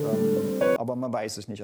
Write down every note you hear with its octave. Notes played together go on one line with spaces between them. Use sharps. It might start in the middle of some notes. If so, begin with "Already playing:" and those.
Already playing: D3
G3
C4
F3 B4 C#5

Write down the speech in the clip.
Ähm, aber man weiß es nicht.